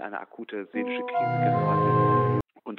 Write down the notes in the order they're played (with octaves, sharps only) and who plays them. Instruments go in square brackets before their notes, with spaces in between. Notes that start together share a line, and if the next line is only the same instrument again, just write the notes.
[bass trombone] B3
[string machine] B2 D#3 [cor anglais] F5
[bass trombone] G#2 [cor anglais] C5